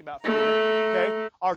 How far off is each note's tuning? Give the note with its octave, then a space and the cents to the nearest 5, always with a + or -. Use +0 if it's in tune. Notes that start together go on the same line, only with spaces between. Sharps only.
A3 -10 A#5 +0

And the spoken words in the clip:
about for a minute. Okay, our